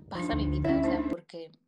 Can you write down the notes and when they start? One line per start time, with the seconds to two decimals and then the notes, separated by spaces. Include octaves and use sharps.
0.15 F3 D4 D#4
0.33 D2
0.64 C#4 E4 E5
0.84 A3 D4 D#4 C5